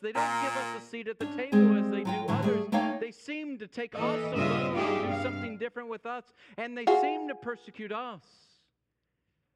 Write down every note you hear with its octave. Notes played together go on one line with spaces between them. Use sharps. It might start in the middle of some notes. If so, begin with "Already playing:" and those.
A#2
C#4 D4
G3 G#3 C4 G#4
F#3 F4 G5
A2 D3 E3 F#3
G3 A3 G#4
A3 A#3 D#4 C#5 F5 G5
E3 A#3 A4 D#5
G2 A#2 C#3 F4 D#5 E5
D#4 F4 G4 G#4 D5 E5
G2 C3 F5
F4 F#4 G#4